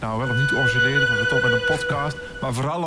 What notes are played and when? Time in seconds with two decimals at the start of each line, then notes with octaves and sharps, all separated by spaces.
0.23 B4 F#6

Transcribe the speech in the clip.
nou wel of niet oscilleert, of het op met een podcast. maar vooral